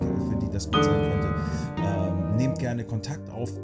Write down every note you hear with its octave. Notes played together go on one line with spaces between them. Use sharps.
F1 D#2 C3 F#3
A2 D3 E3 G#3 D#6 G7
F2 E3 D#4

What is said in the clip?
äh, für die das gut sein könnte, ähm, nehmt gerne Kontakt auf.